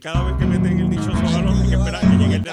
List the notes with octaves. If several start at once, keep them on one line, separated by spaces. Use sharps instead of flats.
C2
D#2 A#2 F#3
G#2
E2 E3 A3
B1
F#2 A#2 F#3 A3